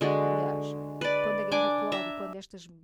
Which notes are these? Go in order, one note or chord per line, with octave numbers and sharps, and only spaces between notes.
D3 G#3 F#4
B4 D5
D4 G#5 D6
E5 A#5